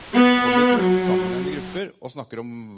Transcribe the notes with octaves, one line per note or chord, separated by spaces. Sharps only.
B3
F#3